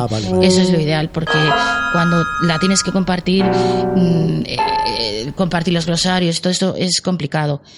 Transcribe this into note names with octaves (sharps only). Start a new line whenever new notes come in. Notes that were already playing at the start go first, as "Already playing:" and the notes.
F#3
G4 A#4 D#5 D#6 G#6 G7
A3 C4 F5 B5 F6
B2 F#3 G3
G#4 A5